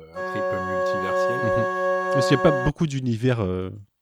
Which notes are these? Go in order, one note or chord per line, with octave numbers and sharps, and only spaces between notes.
F#3 C#5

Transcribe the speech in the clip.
un trip multiversiel. Mhm. Parce qu'il n'y a pas beaucoup d'univers euh,